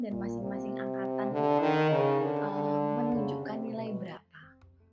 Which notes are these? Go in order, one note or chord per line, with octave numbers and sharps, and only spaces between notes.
A#2
C3
D3
D#3
C#3
D3
D3
C#3
C3
B2